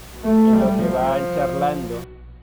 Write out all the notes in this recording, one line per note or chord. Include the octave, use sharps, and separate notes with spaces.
A3
G3
F3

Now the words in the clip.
en lo que van charlando,